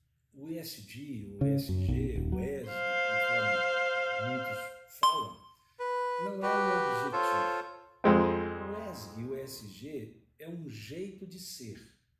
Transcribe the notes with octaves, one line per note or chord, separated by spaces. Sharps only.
C#3
F#2
B1
D#1
F#3
C5 F5
C6
B4
F#4 G4 B4
F4 A4 C5 C#5
F2 G#3 C4